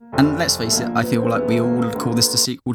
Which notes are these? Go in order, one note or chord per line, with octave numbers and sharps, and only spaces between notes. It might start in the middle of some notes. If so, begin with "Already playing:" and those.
Already playing: A#3
F1 F2 C3
A3
A#1 A#2 A#3
B3
C4
E1 E2 C3 B3
A3
A#3
A#3
D2 D3 A#3
B3